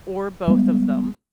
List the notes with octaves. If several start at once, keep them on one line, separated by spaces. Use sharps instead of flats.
G3 G#3 B3